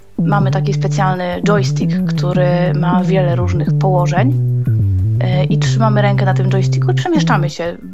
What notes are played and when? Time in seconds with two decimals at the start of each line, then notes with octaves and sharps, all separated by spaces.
0.19 E3
0.30 D3
0.40 C3
0.51 D3
1.44 E3
1.58 C3
1.68 D3
1.81 E3
1.94 F#3
2.05 E3
2.18 D3
2.35 D3
2.52 E3
2.68 D3
2.81 E3
2.92 F#3
3.05 E3
3.18 D3
3.31 B2
3.42 F#2
3.55 D3
3.67 D3
4.17 B2
4.67 A2
4.79 G2
4.92 F#2
5.04 A2
5.17 B2
5.33 D3
5.50 D3
5.66 C3
7.15 E3
7.32 D3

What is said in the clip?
mamy taki specjalny joystick, który ma wiele różnych położeń i trzymamy rękę na tym joysticku i przemieszczamy się